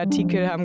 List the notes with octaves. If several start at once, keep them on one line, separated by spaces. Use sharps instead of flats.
G3
D4
F3